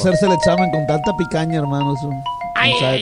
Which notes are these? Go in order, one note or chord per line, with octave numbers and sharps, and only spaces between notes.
D#5
A#5
D#5
F#5
D#5
F#5
A#5
F6
F5
F5
A#5
A#5
F5
F5
B5
F5
F5
B5